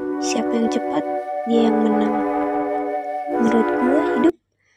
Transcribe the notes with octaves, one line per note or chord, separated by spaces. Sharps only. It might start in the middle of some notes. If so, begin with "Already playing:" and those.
Already playing: D4 F#4 B4
D5 F#5
D5 F#5
D4 G#4 B4
D4 F4 G#4 B4